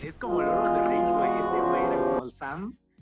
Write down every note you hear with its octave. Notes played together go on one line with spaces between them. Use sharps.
E2 B2 G#3 F4
F#4
E2 C#3 F3
G4